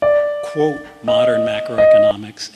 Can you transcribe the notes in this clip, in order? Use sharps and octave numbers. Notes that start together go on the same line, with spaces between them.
D5
D#5
D#5